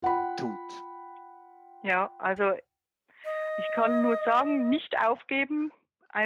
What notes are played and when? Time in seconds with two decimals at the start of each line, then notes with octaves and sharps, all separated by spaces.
0.02 F4 F#5 G5 B5
3.25 D#5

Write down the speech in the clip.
tut? Ja, also ich kann nur sagen, nicht aufgeben,